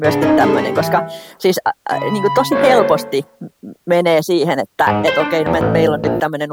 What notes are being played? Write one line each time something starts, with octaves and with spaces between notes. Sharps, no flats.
C#3 B3 D4
A#3 C#4 D#4
G3 G#3 A4
G4 C#5
E3
C#3 B5
G1 A#3 A4 C5 C#5
G#2
C5
D4
E2
A1
A#1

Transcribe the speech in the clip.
myöskin tämmöinen, koska siis äh, niin tosi helposti menee siihen, että et okei, no me, meillä on nyt tämmöinen